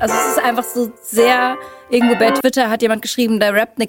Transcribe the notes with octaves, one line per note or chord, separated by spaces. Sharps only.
F#4 A4 A#4 C5 E5 F5
G4 C5 D5
F5 F#5 A5 A#5
C#4 G#4 C5 F#5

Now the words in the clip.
Also es ist einfach so sehr, irgendwo bei Twitter hat jemand geschrieben, der rappt eine